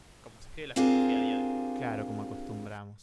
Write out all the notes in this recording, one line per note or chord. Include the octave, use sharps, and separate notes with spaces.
C4 D4 F4 G4 G#4 A#4